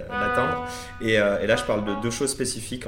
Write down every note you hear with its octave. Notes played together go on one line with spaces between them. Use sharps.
B3
B3
C#4